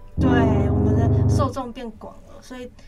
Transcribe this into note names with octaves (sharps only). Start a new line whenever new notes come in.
E2 G#2 C3